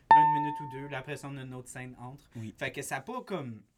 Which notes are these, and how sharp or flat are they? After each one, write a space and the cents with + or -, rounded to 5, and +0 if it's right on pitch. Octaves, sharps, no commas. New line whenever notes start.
A5 +35